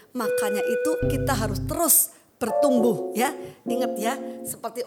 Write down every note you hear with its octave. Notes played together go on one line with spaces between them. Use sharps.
B4
G1 C3 C4
C#5 D5 F5 A5
C4 F4 F#4 A4 C#5
A#3 B3 C#4 F4 G#4 C5